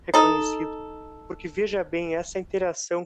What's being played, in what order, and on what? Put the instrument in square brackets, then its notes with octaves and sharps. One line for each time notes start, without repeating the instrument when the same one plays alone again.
[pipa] D#4 A4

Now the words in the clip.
reconhecido. Porque veja bem, essa interação